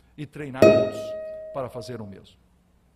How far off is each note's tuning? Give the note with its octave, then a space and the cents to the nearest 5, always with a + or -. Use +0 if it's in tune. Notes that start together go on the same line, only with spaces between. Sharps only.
D#5 +20